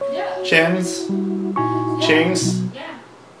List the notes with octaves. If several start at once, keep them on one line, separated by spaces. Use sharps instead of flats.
C#5
F#4
E4 F#4
G3
A#2 D#4 E4 F#4 G#5 C#6
B2 F#3